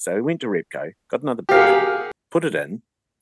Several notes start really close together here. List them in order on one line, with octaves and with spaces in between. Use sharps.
G4 F5 A#4 G#4 F#5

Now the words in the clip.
So he went to Repco, got another battery, put it in,